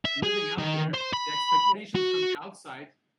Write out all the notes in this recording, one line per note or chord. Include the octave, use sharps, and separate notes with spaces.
E5
G#4
D#3
C5
B5
F#4